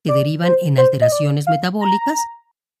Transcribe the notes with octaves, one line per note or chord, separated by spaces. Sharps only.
D5
C5
C5
D#5
D5
F5
A#5